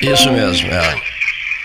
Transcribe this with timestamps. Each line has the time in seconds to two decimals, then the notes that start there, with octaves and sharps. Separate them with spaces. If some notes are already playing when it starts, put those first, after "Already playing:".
0.07 C5
0.13 F5
0.20 C4